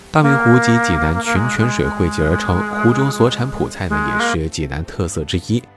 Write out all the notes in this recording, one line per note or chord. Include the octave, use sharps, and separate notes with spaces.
A#3
A#3
A#3
G#3
G#3
G#3
G#3
A#3